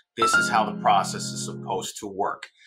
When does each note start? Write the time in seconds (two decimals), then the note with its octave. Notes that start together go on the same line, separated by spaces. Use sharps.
0.22 E6
0.33 C3 F3 G#3 F6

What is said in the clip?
This is how the process is supposed to work.